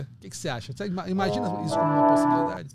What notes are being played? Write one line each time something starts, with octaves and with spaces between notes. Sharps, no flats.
G#2
E3 D4 E4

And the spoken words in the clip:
O que, que, você acha? Você imagina isso como uma possibilidade?